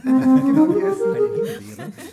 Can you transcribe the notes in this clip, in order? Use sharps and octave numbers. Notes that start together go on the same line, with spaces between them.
C4
C4
C#4
D#4
F4
G#4
G4
A#4
G#4
A#4